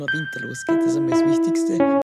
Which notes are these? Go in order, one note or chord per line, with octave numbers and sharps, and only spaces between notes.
G6
E4
E4
C#4